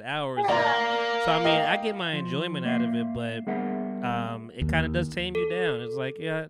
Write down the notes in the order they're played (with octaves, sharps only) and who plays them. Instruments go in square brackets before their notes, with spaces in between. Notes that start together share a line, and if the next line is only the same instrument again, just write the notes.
[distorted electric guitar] A#3 [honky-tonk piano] D5 A#5
[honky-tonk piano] D#5 F5 G5
[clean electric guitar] F3
A#3 D5 E5 F5
G3 B3 G#4 A#4 E5 F#5
[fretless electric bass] D#2
[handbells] A4